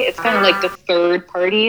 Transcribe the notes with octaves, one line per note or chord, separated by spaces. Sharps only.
E3
B3
G3